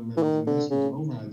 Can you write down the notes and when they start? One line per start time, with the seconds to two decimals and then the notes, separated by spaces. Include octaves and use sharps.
0.17 E3
0.23 D#3
0.47 D3
0.70 C#3